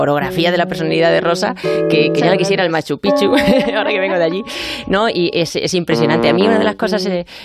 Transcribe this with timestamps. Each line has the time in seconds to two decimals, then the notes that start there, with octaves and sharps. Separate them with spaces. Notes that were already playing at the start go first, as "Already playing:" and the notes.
0.20 F#3
1.64 E3 F#4 A4 D5
3.06 C#4 D5
5.91 A#2
6.40 G2
6.82 F#3